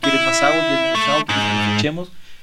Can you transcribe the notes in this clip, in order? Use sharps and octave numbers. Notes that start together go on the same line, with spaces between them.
E4
A3
G#2